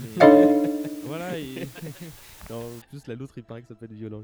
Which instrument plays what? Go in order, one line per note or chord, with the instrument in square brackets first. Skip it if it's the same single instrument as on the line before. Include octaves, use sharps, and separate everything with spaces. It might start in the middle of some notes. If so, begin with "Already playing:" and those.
[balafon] D4 D#4 A4 C#5 D#5 F5